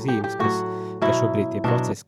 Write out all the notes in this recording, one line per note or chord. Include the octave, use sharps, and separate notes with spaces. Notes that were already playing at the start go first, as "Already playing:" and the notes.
Already playing: A2 F#3
G4
G4
A2 F#3 F#4
B2 F#3 E4
B2 F#3 D4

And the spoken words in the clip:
zīmes, kas, kas šobrīd tie procesi,